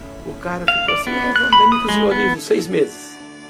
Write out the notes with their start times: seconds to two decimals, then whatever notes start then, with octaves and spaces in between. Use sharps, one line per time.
0.68 F5
0.88 D5
1.07 B3
1.36 F#6
1.53 B5
1.72 D#6
1.89 G#3
2.11 B3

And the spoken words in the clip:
O cara ficou assim, é, vamos, daí me cozinhou ali uns seis meses.